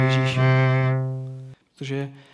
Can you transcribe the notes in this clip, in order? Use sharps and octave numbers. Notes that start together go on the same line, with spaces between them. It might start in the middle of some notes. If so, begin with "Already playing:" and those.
Already playing: C3
C3